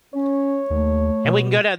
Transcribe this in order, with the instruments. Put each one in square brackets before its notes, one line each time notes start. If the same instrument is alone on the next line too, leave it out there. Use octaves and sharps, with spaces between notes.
[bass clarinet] C#4 [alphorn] C#5
[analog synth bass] D#2 [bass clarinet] A3
[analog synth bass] B2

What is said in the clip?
And we can go down.